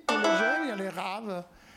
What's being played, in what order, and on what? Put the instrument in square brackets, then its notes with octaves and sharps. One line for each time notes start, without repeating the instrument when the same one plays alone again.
[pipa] D4 [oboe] F#5
[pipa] E4 [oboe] F#5
[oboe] G5